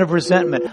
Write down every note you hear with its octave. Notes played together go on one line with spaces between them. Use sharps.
B4
F4
B4